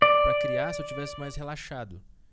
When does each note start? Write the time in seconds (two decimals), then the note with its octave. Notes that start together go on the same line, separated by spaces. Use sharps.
0.02 D5